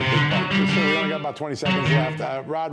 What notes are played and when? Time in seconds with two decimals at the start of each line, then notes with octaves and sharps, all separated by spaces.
0.01 C3
0.13 D3
0.31 F#3
0.51 G3
0.70 G3
1.66 F#3
1.85 D#3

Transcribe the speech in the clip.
a big part. Sir, we only got about 20 seconds left. Uh, Rod